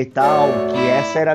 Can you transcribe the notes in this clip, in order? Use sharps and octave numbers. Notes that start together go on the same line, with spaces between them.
A3 F#4 C#5 D5
E4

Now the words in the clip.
e tal, que essa era